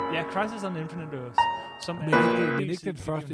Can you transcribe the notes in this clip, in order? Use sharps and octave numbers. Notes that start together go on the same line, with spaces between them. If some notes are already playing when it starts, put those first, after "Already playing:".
Already playing: G#1 F#2 A#3 B5
A#5
B1 A#2 F3 A#3 B4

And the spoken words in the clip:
ja, Crisis on Infinite Earths, som er Men en ikke, den, men ikke den første